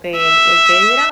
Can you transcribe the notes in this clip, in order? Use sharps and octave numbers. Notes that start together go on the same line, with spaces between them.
E5